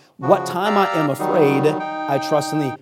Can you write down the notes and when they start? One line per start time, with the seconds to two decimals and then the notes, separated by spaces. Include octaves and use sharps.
0.22 C#3 F3 F#4
0.65 G4 D5 F5 A#5 E6
1.19 D#3 F#3 G3 D#4
1.79 D#4 G5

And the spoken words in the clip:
What time I am afraid, I trust in the